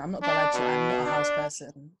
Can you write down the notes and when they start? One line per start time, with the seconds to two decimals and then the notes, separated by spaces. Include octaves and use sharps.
0.22 D4
0.54 B2
1.06 D4